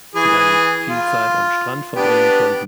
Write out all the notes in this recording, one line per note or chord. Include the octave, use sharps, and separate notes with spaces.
E3 G#4
F4
B3 D4 G4